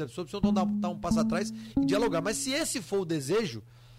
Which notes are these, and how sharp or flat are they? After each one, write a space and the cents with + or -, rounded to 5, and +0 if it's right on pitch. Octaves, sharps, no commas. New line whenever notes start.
G#3 -5
A3 +15
C#4 -10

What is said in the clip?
As pessoas precisam dar, dar um passo atrás e dialogar. Mas se esse for o desejo